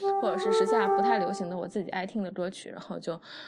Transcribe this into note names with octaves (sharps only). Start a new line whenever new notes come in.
G4
F#4
A4
A4
G4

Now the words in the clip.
或者是时下不太流行的我自己爱听的歌曲，然后就